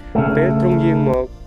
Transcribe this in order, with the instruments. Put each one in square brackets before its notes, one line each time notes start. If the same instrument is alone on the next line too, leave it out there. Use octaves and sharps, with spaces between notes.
[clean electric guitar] C#3 A3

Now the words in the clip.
ពេលទ្រង់យាងមក